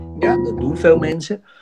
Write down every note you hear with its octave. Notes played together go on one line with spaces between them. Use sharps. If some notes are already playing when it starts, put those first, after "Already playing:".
Already playing: E2
C3 D#3 F#3 B3 F4
E2
C3 D#3 F#3 B3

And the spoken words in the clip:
Ja, dat doen veel mensen.